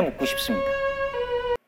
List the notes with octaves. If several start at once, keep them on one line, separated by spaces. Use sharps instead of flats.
C#5
C#5
B4